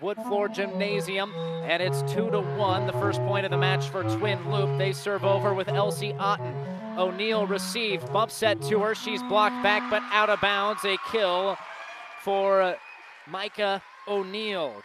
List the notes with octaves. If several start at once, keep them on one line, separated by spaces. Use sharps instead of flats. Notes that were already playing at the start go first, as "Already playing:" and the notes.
A3
B3
A3
B3
A3
B3
A3
F#3
E3
E3
C#3
F#3
E3
C#3
B2
A2
B2
B2
A2
B2
C#3
A2
B2
C#3
B2
C#3
E3
C#3
F#3
E3
B2
C#3
F#3
A3
A3
F#3
E3
B2
C#3
A2
C#3
F#3
B3